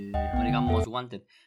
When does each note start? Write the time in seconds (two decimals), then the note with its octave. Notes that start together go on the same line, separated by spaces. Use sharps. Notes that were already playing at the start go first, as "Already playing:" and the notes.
0.14 D2 D#5 F#5 G5
0.33 B1 B3 G5
0.49 D3
0.67 F2 A4 E5 F#5